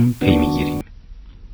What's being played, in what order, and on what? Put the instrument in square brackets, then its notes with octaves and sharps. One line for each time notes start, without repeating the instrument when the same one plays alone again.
[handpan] D#3 B3 D4 F#4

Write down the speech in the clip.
پی می‌گیریم.